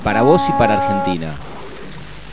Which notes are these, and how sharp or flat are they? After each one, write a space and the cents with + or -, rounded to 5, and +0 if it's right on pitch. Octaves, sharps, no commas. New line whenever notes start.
C#4 -5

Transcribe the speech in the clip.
para vos y para Argentina.